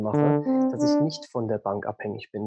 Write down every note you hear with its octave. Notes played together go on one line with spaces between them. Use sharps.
D3
C4
D4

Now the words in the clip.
mache, dass ich nicht von der Bank abhängig bin.